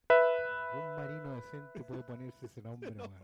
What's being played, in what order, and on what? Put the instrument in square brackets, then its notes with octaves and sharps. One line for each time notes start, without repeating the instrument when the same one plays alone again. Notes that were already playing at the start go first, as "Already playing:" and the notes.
[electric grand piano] B4 E5